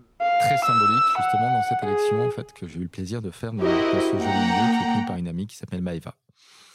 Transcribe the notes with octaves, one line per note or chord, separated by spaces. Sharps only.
F5
E6
F#5
G#4
E4 F#4 G4 A#4 C5 D#5
A#3 F#5 G5 A#5